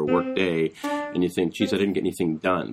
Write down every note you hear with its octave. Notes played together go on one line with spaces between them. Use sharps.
C4
D4
C4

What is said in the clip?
a work day and you think, geez, I didn't get anything done.